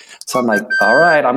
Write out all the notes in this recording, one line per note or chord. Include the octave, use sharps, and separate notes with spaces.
C#6
G6
G6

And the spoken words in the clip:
So I'm like, all right, I'm